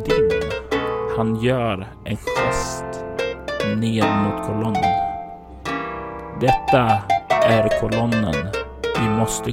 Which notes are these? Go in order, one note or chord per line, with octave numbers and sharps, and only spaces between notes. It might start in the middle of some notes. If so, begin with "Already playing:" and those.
Already playing: A3
A4 B4
B4 C#5
C#5
A#4 C5
B2 G#3 C#4 A4 B4
B4
C3 F3 A3 C4 A#4 C5
A#4 C5
D5
B4 C#5
F3 A3 C4 D#4
F#5
F5 G5
E3 G3 A#3 C#4
G5 A5
G5 A5
G5 A5
F5 G5
A#2 F#3 A3 E5 F#5
D#5
D5 E5
C#5 D#5
C5 D5
C5 D5
B4 C#5
A#4 C5
A#4
A2 F3 A3 A4 B4